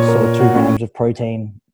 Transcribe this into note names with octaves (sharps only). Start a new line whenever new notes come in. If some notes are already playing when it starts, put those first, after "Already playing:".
Already playing: A#2 C#5
A#4
A#4
F#4
A2 C#4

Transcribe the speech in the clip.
sort of two grams of protein